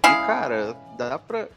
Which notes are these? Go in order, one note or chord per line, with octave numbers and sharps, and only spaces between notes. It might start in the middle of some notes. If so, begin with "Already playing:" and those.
G#3 C#4 E4 F5